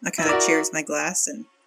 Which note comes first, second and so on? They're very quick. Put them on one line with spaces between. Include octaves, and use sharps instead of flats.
E4 E5 A#4 D5 F#4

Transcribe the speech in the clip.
I kind of cheers my glass and